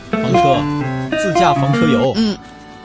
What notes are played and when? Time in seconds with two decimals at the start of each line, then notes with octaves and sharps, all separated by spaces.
0.13 A3
0.34 F4
0.54 D3
0.81 C3
1.12 D#4
1.35 F4
1.56 C#3
1.73 A#3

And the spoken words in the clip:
房车，自驾房车游，嗯。